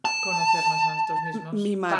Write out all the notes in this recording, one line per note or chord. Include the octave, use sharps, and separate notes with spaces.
A5